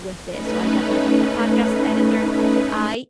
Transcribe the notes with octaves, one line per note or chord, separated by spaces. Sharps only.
A3 C#4 D#4 B4